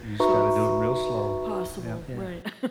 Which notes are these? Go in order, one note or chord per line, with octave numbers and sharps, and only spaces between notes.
D#4 F#4 B4 E5 A#5 C#6